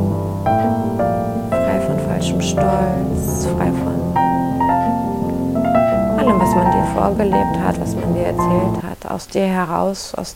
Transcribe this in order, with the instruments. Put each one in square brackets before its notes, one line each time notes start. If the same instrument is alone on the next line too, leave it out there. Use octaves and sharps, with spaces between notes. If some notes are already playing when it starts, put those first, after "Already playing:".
Already playing: [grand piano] G1 G2 E3 G3
G2
G3
A2 E5 G5
A#3
G3
A#1 D5 F5
A2
A#3
F2 C5 E5
G3
D3
F1
F2
G3
D2 D5 F5
F3
C3
E1
D2
F3
C3
F2
F3
F2 G5 A#5
C3
F2
A#5
C3 F5 A5
A#3
G3
F2
C3
A#3 E5
F5
A#2 E5 G5
C2
A3
C2 C6
A#2 A#5
A5
C2 G5 A#5
E3
F2
A#3
F2 G5 A#5
E3
F2
A2
A#1
F3
A#1 A5 C6
A2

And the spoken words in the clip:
Frei von falschem Stolz, frei von allem, was man dir vorgelebt hat, was man dir erzählt hat, aus dir heraus, aus